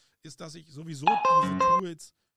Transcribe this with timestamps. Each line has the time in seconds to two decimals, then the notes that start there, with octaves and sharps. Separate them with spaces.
1.07 G#5
1.25 C5
1.43 F#2
1.61 C5